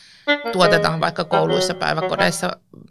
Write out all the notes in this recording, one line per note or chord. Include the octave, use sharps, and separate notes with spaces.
D4
A#3
G#3
G3
F#3
F#3
G3